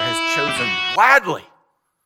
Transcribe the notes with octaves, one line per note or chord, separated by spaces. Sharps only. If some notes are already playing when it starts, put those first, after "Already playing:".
Already playing: E4
G4
F#4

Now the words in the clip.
has chosen gladly.